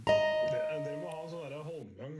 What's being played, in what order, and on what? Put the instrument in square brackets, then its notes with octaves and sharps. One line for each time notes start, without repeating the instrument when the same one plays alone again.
[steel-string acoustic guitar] D#5 A#5